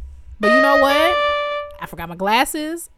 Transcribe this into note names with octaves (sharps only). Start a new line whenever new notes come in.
D#5
D5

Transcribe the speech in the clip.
but you know what? I forgot my glasses.